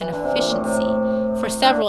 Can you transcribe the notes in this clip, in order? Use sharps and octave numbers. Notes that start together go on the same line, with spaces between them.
E3
D3
C3
A#2
A2
C3
D3